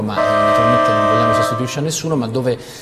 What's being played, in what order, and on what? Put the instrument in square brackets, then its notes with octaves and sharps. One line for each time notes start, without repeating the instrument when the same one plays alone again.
[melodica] D#4 C5 D5 E5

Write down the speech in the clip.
ma eh, naturalmente non vogliamo sostituirci a nessuno, ma dove